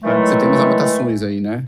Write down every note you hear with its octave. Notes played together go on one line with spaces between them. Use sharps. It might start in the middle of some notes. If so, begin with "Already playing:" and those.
D#3 E3 F#3 G#3 A3